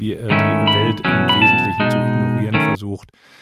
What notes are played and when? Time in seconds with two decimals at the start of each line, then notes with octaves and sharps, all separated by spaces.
0.30 G#2 D#3 A3 C#4 E4
0.67 B5
1.05 E2 B2 F#3 C#4
1.29 B5
1.42 A5
1.80 B2 G#3 D#4
2.54 D#3 A3 C#4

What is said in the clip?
wie er die Welt im Wesentlichen zu ignorieren versucht,